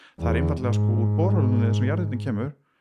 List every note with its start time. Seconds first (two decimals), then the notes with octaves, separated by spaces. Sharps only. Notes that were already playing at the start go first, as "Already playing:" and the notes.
0.20 E2
0.62 G#2